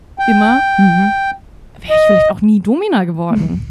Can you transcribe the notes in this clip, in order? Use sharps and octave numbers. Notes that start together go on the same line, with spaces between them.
G5
D#5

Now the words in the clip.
immer, Mhm. wäre ich vielleicht auch nie Domina geworden.